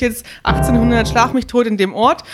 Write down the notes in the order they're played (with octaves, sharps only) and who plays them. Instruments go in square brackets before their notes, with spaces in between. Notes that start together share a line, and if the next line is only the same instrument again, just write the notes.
[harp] D#1 C4 G4 [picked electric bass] C2 D3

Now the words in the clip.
jetzt 1800 Schlag mich tot in dem Ort.